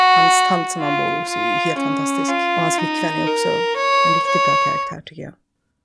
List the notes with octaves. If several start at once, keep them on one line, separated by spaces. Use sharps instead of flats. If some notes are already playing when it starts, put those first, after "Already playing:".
Already playing: F#4
F4
F4
C#4
F4
D#4
A#4
C#5
C#5